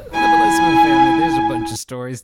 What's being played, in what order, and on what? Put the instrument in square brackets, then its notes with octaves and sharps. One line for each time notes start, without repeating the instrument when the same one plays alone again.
[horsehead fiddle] E4 G#5